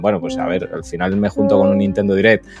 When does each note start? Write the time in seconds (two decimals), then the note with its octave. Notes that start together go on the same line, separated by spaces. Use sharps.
0.21 C4
1.37 C#4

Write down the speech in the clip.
Bueno, pues a ver, al final me junto con un Nintendo Direct